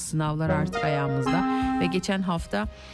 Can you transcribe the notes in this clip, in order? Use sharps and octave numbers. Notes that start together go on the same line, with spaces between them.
F2 F#3
A#4 D#5 F5
C4 G#4 C6 E6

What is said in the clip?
Sınavlar artık ayağımızda ve geçen hafta